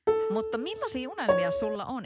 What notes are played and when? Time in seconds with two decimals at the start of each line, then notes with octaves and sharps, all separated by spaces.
0.07 A4
1.29 C#5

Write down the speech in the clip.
Mutta millaisia unelmia sulla on?